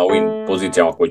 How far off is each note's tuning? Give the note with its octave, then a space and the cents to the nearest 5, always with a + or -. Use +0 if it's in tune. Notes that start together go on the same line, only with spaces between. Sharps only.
A3 -20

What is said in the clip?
ovim pozicijama koji